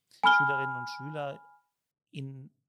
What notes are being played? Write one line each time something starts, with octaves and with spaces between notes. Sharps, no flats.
G#5 B5 F6 G7